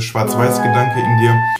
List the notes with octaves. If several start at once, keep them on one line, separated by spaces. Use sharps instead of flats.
B2 G#3 B3
G#5
A5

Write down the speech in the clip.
Schwarz-Weiß-Gedanke in dir